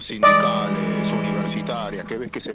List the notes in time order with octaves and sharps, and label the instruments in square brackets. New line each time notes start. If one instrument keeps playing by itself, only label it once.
[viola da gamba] E3 G3 G#3 [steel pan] D5 D#5 D6